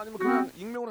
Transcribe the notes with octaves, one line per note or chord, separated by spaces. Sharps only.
B3 C4 F#4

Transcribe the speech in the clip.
아니면 그냥 익명으로